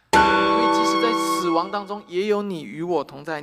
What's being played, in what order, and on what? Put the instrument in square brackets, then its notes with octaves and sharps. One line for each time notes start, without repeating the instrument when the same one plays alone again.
[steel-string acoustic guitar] E3 G3 [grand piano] A5 F#6 [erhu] C#6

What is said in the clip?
因为即使在死亡当中，也有你与我同在。